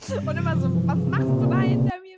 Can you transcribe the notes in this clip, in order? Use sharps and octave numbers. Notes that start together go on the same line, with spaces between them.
G2
C3
E3
F3
E3
C#3
C3
C3
A#2
A#2
C#3